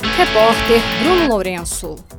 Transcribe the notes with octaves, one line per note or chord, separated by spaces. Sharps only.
A3 C#4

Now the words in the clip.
Repórter Bruno Lourenço.